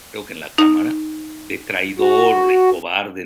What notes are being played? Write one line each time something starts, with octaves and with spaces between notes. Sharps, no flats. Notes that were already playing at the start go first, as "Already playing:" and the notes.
D#4
F#4